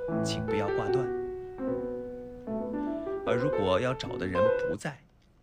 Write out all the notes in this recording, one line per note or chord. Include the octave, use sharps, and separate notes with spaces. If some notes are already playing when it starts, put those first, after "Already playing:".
Already playing: B4
A2 E3
A4
G4
B2 F#4
C4
B2 B3
B2 A3
B3
D4
E4
G4
B2 B4
C5
A4
B2
C5
B4